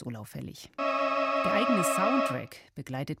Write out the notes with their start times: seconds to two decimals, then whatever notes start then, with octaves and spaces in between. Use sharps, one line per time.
0.78 C#4 D#5 E5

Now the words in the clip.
unauffällig. Der eigene Soundtrack begleitet